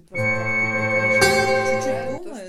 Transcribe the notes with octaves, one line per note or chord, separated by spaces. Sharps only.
A2 C5 C#7
G4